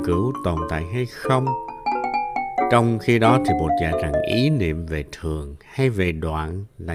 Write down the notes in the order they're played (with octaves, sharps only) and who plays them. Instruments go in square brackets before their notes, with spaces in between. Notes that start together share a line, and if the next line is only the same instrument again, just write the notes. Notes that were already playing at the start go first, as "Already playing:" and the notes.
Already playing: [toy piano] D4 F4 G#4 C#5
C6
C#6
E4 A4 C#5 C6
E4 A4 C5
A5
A#5
A5
G#5
F#4 B4 A5
G5
G#5
G5
F4 G#4 C#5 F#5
D4 G4 C5 G5
F#5
F5
F#4 A4 C5 E5
D#5
D#5